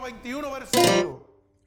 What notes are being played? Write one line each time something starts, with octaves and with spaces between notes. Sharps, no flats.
F3 G3 B3 D#4 F4